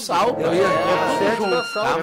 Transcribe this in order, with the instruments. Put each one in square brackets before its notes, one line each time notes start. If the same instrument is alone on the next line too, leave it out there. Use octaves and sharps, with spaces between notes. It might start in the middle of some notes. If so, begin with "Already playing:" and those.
[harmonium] A2 D#3 F3
[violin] C#5 C#6
A#4
F6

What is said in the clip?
salto, eu ia. é, É tudo sete junto. Tá, né?